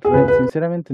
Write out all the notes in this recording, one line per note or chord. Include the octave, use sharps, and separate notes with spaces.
G#4
C#2 B4
B4